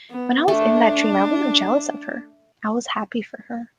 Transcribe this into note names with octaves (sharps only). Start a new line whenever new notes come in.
B3
A3 D4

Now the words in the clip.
when I was in that dream, I wasn't jealous of her. I was happy for her